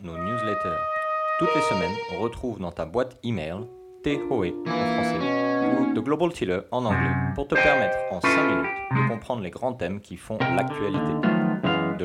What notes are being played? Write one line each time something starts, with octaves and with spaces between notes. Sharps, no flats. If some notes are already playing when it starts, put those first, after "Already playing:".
D#5
A#4
F#4
D4 F4 A#4 D5
E3 A#3 B4
B2 C#4
A#3 B3 D#4
F#2 C3
G4 C5 D5 D#5 G5
C#4 E4 F4 A4 B4
G4
C3 G#3
C3 A#4 G5
D3
D#2 D3
D#3 F3 F#3 A3 B3 F4
F#2 E3 G#3 B3 F5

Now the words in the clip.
nos newsletters. Toutes les semaines, retrouve dans ta boîte email THOE en français ou The Global Tiller en anglais pour te permettre en 5 minutes de comprendre les grands thèmes qui font l'actualité. De